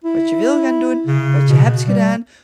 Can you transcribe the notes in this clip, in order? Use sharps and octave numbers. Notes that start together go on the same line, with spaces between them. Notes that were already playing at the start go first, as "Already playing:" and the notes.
E4
C#3
B2
G3